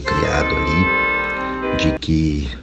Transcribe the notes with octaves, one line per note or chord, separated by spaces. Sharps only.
D#2 A4 C5
B4 D#5
C4
A4 C5
D#3
G3
D#2
C4
D#3 G4 B4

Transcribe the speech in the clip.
criado ali de que